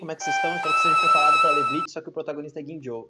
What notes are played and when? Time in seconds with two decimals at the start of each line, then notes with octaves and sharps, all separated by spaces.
0.23 G5
0.66 E6